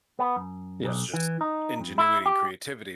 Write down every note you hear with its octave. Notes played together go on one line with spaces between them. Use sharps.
B3
F#2
B1
E3
D#4
F2
E4
G4